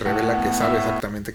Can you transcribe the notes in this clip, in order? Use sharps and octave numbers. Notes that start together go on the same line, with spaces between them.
A2 F#5
B3
A2 E5